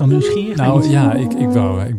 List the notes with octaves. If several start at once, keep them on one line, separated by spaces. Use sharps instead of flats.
F#4
G#4
C#4
D#4
C#4
B3
A#3
B3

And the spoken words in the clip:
al nieuwsgierig. Nou ja, ik, ik, wou, ik